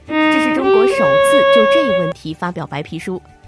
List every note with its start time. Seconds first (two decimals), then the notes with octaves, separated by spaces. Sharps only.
0.11 D#4
0.61 G4
0.93 C#5